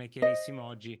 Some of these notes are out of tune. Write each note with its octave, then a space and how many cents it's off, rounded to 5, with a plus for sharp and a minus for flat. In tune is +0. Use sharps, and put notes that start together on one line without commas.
C5 +0 D#5 +0